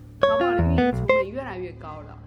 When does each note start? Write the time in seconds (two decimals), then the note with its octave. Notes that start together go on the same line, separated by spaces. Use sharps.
0.23 C#5
0.41 F4
0.59 E2
0.78 B3
0.93 B1
1.09 C5